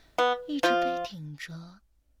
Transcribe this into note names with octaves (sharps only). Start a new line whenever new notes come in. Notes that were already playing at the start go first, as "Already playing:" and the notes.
B3
F3 F4